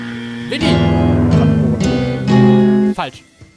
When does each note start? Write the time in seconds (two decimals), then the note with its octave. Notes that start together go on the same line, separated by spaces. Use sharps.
0.61 E2 G#2 D3 F4 G#4 E5
1.31 D#3 A3
1.80 C2 G3 B3
2.28 C3 G#3 F#4 G#4